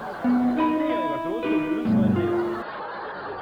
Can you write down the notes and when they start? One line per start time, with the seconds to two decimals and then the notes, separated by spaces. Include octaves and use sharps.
0.24 B3
0.57 D#4 D#5 B5
0.90 E4
1.43 D#4 G4 B4
1.85 C#2 G2 B2 A3
2.16 F4